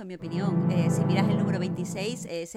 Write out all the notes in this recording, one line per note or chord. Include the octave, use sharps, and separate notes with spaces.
A2 C#3 E3 F3 G3 A3